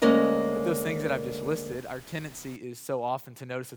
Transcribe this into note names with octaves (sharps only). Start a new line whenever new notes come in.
D2 G#3 A#3 C#4 A#4 D#5